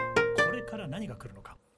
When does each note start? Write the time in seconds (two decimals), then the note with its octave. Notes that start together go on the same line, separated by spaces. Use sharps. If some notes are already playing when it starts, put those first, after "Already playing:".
Already playing: A#2 C5
0.16 A#4
0.38 D5